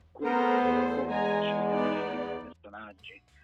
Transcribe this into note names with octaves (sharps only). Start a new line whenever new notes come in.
A3 B3 A4 A#4 C5 A#5
E2
G#3 G#5 A#5
B3 D#4 D5